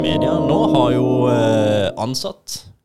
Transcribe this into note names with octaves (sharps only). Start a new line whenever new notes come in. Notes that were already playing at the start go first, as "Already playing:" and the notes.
Already playing: D#2 D3 A3 C4 D#4
C3 F3 A3 D4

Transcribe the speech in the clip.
Media nå har jo eh, ansatt